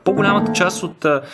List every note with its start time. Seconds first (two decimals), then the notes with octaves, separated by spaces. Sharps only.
0.07 C4
0.17 D#3
0.27 A#3
0.38 A3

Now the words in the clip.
По-голямата част от